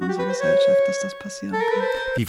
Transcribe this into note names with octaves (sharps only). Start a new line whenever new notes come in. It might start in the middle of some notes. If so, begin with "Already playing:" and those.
F#4
G4
B4
C5
C#5
A4
A#4
B4
C5